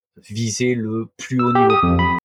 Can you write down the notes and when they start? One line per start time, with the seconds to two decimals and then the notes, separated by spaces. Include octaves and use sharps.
1.39 E6
1.55 G4
1.70 D#6
1.83 F2
1.99 B5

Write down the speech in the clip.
viser le plus haut niveau,